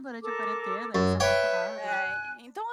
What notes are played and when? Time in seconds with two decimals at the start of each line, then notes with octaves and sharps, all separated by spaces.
0.23 A4 A#4 D6
0.95 F#2 E6
1.20 B4 C#5 E5 G5
1.87 G#5 F#6